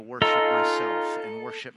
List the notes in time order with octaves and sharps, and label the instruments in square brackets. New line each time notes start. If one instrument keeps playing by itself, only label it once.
[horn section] C#4 D#4 F4 [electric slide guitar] A4 [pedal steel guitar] D#5 A#5 E6